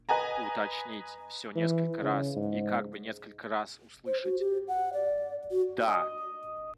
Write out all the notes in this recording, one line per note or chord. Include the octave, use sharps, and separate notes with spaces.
B4 D#5 G#5 A#5
E3
C#3
G#2
C5
F#4
G4
F#5
D5
F#4
D#5